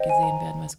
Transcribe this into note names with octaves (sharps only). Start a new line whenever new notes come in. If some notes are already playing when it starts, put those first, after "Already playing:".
Already playing: C5 D#5 G5
G#5
A#5